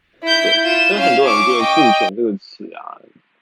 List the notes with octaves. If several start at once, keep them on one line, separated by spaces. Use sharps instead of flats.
E4 G6
F4 E7
C#4 F5
C#6 D6
D#5 G5